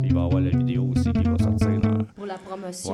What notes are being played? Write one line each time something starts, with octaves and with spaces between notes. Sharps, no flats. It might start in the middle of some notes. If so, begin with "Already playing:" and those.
Already playing: C3
F2 C4
C3 C#4
C3 B3
C3
F2 B3
A#3
F2 A3
A#3
G#2 A3
G#2 A3
G#2 A3